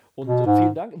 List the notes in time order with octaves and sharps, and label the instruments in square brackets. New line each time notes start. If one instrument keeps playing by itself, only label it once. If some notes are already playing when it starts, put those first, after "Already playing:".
[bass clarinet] B2
G#2